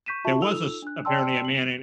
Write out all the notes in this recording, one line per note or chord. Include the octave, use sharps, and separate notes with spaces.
C#6 G6 B6 D#7 E7
F4 F#4 E5 A5 C#6
D#4 F4 A4 E6 F7
D4 F#6
D5 G5 A5 C6 E6
F#7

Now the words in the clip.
There was a apparently a man in